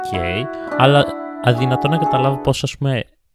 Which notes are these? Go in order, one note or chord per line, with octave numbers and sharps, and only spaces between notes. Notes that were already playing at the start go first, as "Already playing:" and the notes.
Already playing: F#4
E4
D4 E4
E4
F#4 G#4
G#4
G#4
A4
B4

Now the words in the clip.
Okay. Αλλά αδυνατό να καταλάβει πώς, ας πούμε,